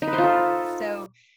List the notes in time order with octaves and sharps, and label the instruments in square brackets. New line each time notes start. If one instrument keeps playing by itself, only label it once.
[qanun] D#4
B4
C5
F4
A4